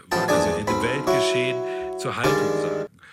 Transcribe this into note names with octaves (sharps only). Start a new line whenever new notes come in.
A1 F3 B3 G5 A5
A#1 E2 D4 G#4 D5 G#5
B1 C4 B5
F#3 E4 F#4
G2 D#3 G3 G#3 D5 F5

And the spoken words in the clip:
also in dem Weltgeschehen, zur Haltung sagen.